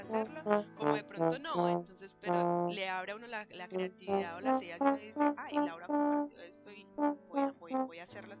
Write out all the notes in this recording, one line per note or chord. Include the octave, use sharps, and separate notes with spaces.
A3
G#3
D3
E3
F3
F3
F#3
G3
C4
C#4
D4
D4
D4
D4
C#4
C4